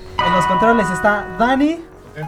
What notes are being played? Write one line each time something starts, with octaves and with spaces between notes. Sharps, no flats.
F#4 D#5 B5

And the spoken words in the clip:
En los controles está Dani,